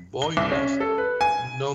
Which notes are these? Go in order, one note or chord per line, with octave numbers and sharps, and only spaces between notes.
G7
C2
C#4
A4
B4
G#5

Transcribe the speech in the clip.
boinas, no